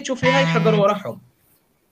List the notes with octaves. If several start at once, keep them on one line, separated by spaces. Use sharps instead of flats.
E3 B5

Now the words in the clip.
تشوفيها يحقروا روحهم.